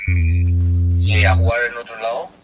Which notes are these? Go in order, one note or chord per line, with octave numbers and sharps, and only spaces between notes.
F2
E2
F2
G2
F2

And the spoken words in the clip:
a jugar en otro lado.